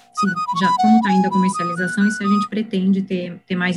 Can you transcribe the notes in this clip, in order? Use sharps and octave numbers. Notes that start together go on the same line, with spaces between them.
D#6
F#6
D#6
B5
C#6
B5
F#5
B5
G#5
B5
D#6
F#6
F#6
D#6